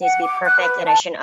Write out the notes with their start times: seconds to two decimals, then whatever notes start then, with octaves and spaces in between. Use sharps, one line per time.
0.02 F#5
0.24 D6
0.45 F#6
0.60 B4
0.86 A5